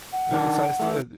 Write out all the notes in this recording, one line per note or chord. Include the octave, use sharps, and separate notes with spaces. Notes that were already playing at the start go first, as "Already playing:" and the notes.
F#5
D#3 D4
E3 A3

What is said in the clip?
Ja, das heißt, äh,